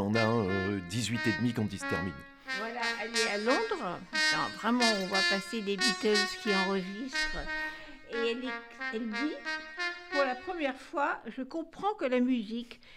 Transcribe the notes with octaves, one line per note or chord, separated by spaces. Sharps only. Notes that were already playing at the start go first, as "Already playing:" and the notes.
F4
F4
D#4
C#4
C4
A#3
A#3
A#3
D#4
F4
F4
F#4
F#4
F4
D#4
D#4
C#4
A#3
C4
A#3
D#4
F4
F#4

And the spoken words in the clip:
en a 18 et demi quand il se termine. Voilà, elle est à Londres. vraiment, on voit passer des Beatles qui enregistrent et elle, elle dit pour la première fois, je comprends que la musique,